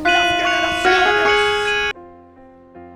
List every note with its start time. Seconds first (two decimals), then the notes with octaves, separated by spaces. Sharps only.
0.05 F4 F#6 B6 D#7 F#7
0.45 C#6 F#6 C#7 F7
0.85 F#4 F6 G#6 C#7
1.06 G#4
1.25 G#4 C#6 F#6 C#7 F#7
1.65 G#6 D#7 F#7